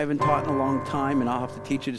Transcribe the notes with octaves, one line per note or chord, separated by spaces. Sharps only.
G1 C3 D5 C6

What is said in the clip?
haven't taught in a long time, and I'll have to teach it to